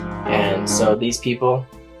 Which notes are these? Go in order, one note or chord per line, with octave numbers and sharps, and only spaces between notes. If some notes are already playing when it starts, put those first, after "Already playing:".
Already playing: G#2 F3
G#2 F3 G#4
G#2 F3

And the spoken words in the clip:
And so these people